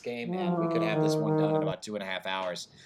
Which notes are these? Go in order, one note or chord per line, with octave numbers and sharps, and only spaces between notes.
F3
F#3
F3
E3
D#3
D#3
D#3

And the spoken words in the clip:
game, and we could have this one done in about two and a half hours